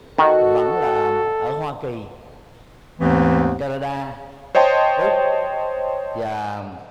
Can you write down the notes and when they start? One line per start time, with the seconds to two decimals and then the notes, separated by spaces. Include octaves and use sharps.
0.18 D#3 F#4 A4 D#5
3.00 D#2 G#2 E3 A3 B3 C4
4.55 C5 C#5 D#5 G5 A5 C6